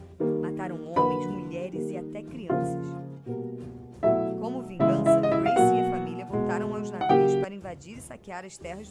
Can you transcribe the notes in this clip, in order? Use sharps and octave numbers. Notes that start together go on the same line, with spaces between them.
D#3 G3 A#3
D3 F#3 A#3 B4 B5
D#3 G3 A#3
C#3 F3 A#3 F4 F5
B2 G3 A#3
B2 F#3 A3 E4 E5
C#3 E3 G#3 E4 E5
E4 E5
D#5
E4 E5
F5
B2 F#3 A#3 F#4 F#5
B2 G#3
F#5
C#3 F#3 A#3 G4 G5